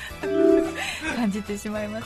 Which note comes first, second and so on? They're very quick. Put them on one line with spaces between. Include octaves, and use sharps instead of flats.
G4 E5 D4 E4 F#4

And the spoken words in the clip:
感じてしまいますね。